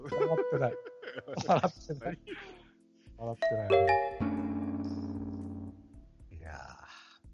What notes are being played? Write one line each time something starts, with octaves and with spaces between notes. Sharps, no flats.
B4
E5
G4 A#4 C#5 F5
G#5 A6 A#6
F#2 A3 C#4 D4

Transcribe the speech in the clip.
笑ってない。笑ってない。笑ってない、ほんいや